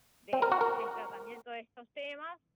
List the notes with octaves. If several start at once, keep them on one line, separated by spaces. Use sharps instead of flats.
C4
A#4
F#4
A#4